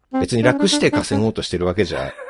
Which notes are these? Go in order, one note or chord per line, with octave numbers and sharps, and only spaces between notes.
C4
D4
C#4
D4
D4
D4
C#4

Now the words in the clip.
別に楽して稼ごうとしてるわけじゃ